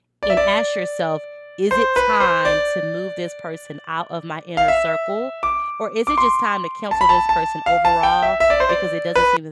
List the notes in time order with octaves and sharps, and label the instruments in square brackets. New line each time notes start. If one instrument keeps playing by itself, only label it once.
[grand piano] D5
E5
D5
C5
B4
C5
D5
F5
E5
D6
D6
C6
A5
B5
A5
A5
F5
A5
G5
E5
E5
D5
C5
D5
B4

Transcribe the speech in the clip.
And ask yourself, is it time to move this person out of my inner circle? Or is it just time to cancel this person overall because it doesn't seem that